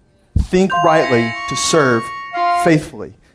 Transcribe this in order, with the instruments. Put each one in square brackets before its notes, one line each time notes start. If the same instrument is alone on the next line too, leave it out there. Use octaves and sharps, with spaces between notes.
[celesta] F5 C6 G6 [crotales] F7
[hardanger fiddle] E4 G#5 [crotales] A#6 C#7
[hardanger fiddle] C#6
[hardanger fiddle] F4 [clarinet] F5